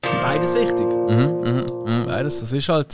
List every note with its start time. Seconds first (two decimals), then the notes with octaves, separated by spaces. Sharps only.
0.03 A#2 F3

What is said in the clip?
Beides wichtig. Beides, das ist halt.